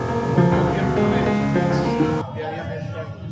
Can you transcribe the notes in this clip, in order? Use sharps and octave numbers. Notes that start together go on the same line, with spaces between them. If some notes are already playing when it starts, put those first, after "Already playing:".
Already playing: E1
A#3
C#3
F3
D2
C#2
B2
G#3
C#2
G#3
C#3
F3
D2
A#3
D#3